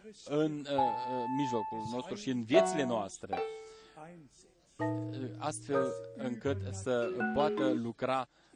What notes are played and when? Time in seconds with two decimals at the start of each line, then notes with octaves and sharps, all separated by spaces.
0.78 G#5 A5
2.54 F#3 F#4 E5
3.33 A4 G5
4.79 A#2 D#4 B4 E5 A5 A#6
5.73 A#4 C#5 A#5 D#6 G6
6.46 G2
7.02 F#4
7.20 A3
7.40 G#4
7.57 D#4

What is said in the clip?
în uh, mijlocul nostru și în viețile noastre astfel încât să poată lucra